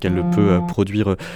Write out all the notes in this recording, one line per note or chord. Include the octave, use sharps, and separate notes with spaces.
F3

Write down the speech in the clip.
qu'elle peut produire